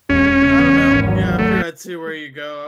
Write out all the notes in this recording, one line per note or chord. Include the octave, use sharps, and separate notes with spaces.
E1 C#4
E1
C#3
E2
B3
G#1
F#3
G#2
F#3 A3